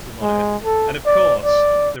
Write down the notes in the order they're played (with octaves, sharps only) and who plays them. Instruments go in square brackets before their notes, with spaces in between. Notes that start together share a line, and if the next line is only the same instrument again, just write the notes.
[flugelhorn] G#3
A4
D5
D5